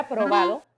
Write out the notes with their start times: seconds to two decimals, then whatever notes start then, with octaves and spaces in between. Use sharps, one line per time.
0.20 A#3
0.25 C#4
0.31 F4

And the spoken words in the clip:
aprobado